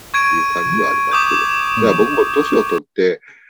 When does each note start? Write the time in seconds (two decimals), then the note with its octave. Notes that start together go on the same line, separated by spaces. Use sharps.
0.14 C#6 G#6 D7 D#7
1.11 D6 D#6 G6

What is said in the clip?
いう感じはありますけども。うんだから僕も年を取って、